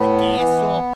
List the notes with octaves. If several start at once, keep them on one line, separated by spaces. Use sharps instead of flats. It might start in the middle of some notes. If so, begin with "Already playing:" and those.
Already playing: A2 B3
E3